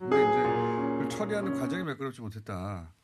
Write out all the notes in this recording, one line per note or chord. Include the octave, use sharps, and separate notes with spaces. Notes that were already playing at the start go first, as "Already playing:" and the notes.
Already playing: F#3
G#4
A#2
C#4
A#2
C#4